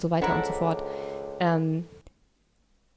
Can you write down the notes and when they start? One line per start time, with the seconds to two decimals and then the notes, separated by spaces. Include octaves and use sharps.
0.21 C#2 D4 E4 A4 C5 F#5 A#5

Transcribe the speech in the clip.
so weiter und so fort. Ähm,